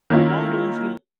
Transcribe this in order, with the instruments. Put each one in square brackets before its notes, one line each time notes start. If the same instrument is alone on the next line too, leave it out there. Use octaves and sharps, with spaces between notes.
[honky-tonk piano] D#3 A#3 C#4 E4 F4